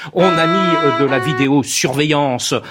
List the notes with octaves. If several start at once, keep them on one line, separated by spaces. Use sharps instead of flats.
E4
F#4